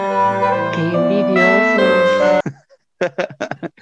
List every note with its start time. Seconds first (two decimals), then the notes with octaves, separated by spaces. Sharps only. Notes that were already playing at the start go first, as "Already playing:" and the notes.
Already playing: G3
0.10 A2 B4
0.41 B4
0.52 E3 C5
0.94 B3 D5
1.36 A3 E5
1.78 G2 C5
2.20 F#3 D4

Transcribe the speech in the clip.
Qué envidioso.